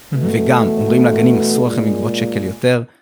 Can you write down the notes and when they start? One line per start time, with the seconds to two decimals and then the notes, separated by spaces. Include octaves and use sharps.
0.12 B2 E3 A3
1.60 A#2 G#3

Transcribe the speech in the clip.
וגם אומרים לגנים אסור לכם לגבות שקל יותר